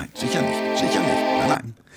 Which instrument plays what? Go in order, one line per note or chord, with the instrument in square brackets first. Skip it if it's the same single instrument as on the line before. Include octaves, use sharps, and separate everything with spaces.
[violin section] A3 C4 D#4 G4